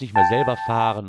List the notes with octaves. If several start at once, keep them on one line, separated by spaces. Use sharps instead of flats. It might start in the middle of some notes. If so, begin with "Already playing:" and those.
G5 A5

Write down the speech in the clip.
nicht mehr selber fahren.